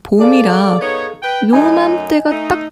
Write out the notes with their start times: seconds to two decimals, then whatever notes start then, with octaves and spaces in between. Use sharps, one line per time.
0.20 G#4 A4 D5 F5
0.81 B3 D#4 C#5
1.22 B4 G5
1.53 F#2 A3 D#4 D#5 G#5
2.31 A3 D#4